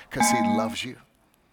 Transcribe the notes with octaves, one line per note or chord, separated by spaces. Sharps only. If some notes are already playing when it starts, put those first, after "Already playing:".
A#3 G#5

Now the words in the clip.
Because he loves you,